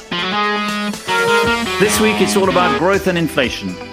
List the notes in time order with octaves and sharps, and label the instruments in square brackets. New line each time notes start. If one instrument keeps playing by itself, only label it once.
[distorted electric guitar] F3
F#3
[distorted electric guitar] G#3 [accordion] G#4
[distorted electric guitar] F#3 [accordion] A#4
[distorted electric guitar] G#3
A#3
F#3
G#2
C3
[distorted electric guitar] A#2 [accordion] G#4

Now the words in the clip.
This week it's all about growth and inflation.